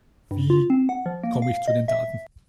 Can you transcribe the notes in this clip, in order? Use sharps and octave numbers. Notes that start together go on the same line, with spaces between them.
G2
F4
C4
F#5
F3
A#3
F5
D#5
E5